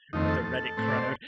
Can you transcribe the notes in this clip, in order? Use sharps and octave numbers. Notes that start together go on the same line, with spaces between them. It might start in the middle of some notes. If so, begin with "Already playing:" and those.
F2 D#3 A3 C4 D#4
A4
A4
A2 A3 C4
D5
C5